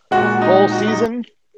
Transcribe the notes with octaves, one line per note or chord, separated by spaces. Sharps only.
A#2 G#3 F#4
D#4
F#4
D#4